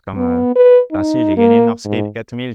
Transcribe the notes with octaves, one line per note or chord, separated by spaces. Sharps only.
B3
B4
D#4
A#3
G#2